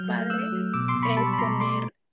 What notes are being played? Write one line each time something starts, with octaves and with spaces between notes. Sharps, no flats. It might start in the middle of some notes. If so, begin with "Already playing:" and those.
Already playing: F#3 F6 G6
A3
A3 E6 F#6
F#3
B2 D6 E6
C6 D6
B2
B5 C#6
G3 A5 B5
B5
B2 A#5 C6
A3 C6 D6